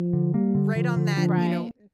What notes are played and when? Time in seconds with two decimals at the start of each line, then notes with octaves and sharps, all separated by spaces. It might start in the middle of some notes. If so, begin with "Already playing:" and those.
Already playing: F3
0.13 D3
0.34 G3 A#3
0.55 D3
0.76 D3 F3
0.96 D3
1.17 F3 D4
1.37 A#3